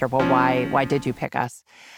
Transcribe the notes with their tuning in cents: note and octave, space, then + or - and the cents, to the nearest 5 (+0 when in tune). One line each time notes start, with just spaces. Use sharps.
F3 +0 C#4 +0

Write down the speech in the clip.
her, "Well, why why did you pick us?"